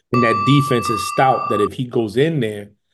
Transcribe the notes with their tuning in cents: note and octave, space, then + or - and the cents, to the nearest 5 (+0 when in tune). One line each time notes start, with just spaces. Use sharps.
D6 -10
D6 +35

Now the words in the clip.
And that defense is stout that if he goes in there